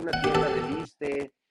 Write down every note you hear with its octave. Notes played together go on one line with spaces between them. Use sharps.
F#5
G4
A4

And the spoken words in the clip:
una tienda de liste.